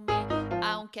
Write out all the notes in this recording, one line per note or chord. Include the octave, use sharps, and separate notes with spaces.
G#1 G#4
G#1 D#4
F3 F4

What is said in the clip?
me, aunque